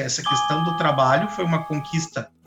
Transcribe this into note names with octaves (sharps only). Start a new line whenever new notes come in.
G#5 D6 D#6 G#6 F#7 G7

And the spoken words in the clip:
Essa questão do trabalho foi uma conquista